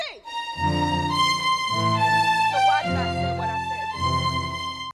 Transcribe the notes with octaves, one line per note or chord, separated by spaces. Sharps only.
A#5
F2 D3 F3 A#5
C6
C6
A2 E3
A5
G5
F2 C3 F3 F5
A5
F2 C3 E3 C6
C6